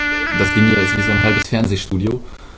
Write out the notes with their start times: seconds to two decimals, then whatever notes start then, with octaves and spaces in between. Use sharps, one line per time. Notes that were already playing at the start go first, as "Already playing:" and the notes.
Already playing: D4
0.26 E4
0.31 D4
0.97 D4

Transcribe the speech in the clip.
das Ding hier ist wie so ein halbes Fernsehstudio.